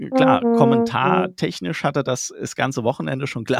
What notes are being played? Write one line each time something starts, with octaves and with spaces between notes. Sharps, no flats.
C4
A#3
F#3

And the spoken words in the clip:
klar, kommentartechnisch hat er das das ganze Wochenende schon